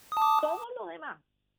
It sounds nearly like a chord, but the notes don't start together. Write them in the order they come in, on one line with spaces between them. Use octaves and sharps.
D#6 A5 D6